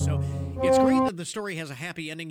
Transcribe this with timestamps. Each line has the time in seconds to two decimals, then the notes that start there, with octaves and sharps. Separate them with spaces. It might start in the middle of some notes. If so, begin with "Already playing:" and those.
Already playing: F2 C#3
0.60 C4